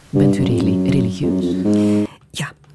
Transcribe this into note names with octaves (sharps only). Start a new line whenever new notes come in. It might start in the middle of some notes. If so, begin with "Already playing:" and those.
G2
F#2
F2
F#2
F2
F#2
F2
F#2
G#2